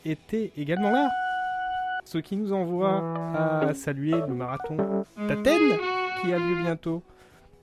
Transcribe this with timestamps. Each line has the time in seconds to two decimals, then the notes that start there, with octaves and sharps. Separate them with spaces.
0.77 F#5
2.82 E3
3.15 D5
3.62 C#4 G#4
4.13 A4 C#5 D5 E5
4.28 C4 F#4
4.49 D6
4.60 A#4 F#5
4.79 G3 C#4 A4 E5
5.17 G#3
5.48 G#4
5.79 F#4
6.34 F4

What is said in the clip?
était également là. Ce qui nous envoie à saluer le marathon d'Athènes qui a lieu bientôt.